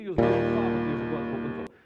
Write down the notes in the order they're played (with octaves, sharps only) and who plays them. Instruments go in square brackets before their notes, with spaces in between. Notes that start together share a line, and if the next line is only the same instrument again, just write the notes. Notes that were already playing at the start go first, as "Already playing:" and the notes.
[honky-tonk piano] D#2 D#3 G3 [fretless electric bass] A#2